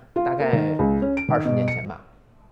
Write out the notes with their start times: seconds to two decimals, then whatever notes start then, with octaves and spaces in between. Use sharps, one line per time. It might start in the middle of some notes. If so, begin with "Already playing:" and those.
0.16 F4
0.40 A#3
0.53 D#3
0.79 C#2
1.02 C#4
1.17 D7
1.28 D#3
1.45 B2
1.68 C#7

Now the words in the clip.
大概二十年前吧，